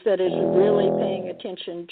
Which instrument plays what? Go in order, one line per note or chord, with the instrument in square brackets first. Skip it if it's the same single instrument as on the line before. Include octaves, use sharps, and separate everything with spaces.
[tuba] E1